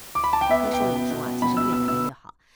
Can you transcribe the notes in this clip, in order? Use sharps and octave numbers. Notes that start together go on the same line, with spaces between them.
D6
B5
A5
G5
B3 E5
B3
G5
B2
B3
B2
B2
B2 B5
B2 E6
B3 E6
B2 E6